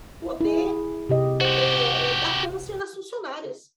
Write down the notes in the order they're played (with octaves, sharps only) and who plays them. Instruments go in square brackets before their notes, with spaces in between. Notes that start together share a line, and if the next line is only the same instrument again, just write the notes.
[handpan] E4 G#4
C3 G4 D#5
[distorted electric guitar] F#4 G4 [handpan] C5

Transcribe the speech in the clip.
poder é, é, dar câncer nas funcionárias.